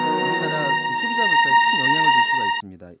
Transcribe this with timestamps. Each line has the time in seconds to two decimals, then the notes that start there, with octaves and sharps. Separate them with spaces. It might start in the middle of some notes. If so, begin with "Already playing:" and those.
Already playing: D#3 F#3 B3 A#5
0.96 A#5